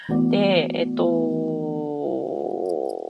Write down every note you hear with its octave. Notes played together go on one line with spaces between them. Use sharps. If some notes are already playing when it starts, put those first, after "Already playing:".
E3 A3 B3 F#4 D5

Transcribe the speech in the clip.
で、えっと、